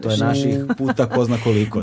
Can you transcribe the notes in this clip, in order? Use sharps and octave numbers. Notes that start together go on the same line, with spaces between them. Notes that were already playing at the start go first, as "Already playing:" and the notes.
C#3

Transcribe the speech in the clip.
To je naših puta ko zna koliko.